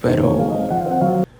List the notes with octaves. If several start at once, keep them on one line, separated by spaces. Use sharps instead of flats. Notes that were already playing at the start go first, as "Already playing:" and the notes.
D#3 C5
A#3 C#5
G#3 F5
D#5
C4 F5
F3 F#5
F5
C4
F#5
F#3 F5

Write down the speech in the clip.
pero